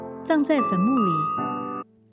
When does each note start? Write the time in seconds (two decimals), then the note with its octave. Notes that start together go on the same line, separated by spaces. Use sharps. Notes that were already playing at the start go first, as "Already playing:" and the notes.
Already playing: F2 C3 F3 A3 C4
0.58 G2 E3 G#3 C#4 D6
0.97 D#6
1.37 C2 B2 G3 B3 D4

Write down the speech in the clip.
葬在坟墓里。